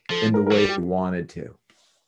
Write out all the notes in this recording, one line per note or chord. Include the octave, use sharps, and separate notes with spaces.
F3 A4
A#4
A#4
F#3 A4
G3
G4